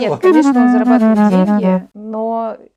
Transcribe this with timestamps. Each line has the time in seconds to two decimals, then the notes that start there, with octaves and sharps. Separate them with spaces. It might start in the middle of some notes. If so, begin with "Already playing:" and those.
0.23 F#4
0.33 D#4
0.43 C#4
0.53 B3
0.85 B3
1.00 A3
1.16 G#3
1.31 F#3
1.46 G#3
1.62 F#3